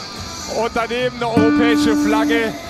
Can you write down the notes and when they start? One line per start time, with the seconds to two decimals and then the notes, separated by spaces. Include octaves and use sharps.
1.37 D4